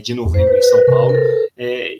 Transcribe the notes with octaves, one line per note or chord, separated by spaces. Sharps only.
E2
F2 C5
B4
B4
A#4
B4
C3 A#4
A#4
A4
A4